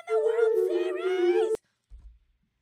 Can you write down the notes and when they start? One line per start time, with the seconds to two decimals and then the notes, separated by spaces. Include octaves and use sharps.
0.10 A4
0.25 A#4
0.40 A4
0.55 F#4
0.71 F4
1.02 F#4
1.18 F4
1.34 A4